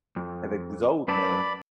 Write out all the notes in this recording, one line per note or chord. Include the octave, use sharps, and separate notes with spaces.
F2
F#2 B4 D5 A5 B5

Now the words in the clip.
avec vous autres, mais